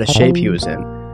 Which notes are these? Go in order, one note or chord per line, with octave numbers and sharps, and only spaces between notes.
D3
A2
F3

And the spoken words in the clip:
a shape he was in.